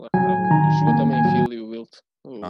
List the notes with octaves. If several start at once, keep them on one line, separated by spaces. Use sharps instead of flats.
F#3 G#5
G#5
D#3 A#5
A#3 G#5
G#5
F#3